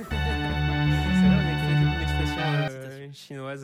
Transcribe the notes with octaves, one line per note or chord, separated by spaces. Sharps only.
D2 F#5 A5
D3
D2
D3
D2
F#3
D2
D2
D3
D2
D2
D3
D3 D#5 G5